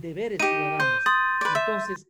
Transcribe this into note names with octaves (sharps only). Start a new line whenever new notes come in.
D#4 G4 D#7
C5 G6
C6 D#6 A6
B4 D5
E5